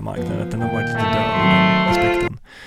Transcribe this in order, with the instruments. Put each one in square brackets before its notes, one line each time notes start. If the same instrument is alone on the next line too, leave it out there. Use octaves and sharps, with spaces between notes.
[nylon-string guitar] F3 B3 B4
[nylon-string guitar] A#2 D#3 [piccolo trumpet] G5
[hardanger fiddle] A3 [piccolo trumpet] E5
[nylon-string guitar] D#3 F#3 C4 [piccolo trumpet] C6
[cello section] F4 [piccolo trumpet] A4 [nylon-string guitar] C5